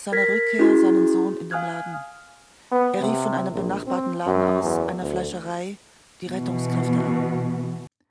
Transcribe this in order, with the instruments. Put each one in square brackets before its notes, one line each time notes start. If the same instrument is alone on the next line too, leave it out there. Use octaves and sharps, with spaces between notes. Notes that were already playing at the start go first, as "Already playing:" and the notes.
[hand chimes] A#4 F6 G#6 A#6 B6
C#4 E4 F#4 G#4 C6
F5 G#5 D#6 F6 F#6 G#6
[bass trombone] B3
C3
A#1
C4
F#2
E2
D2
[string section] B2 E3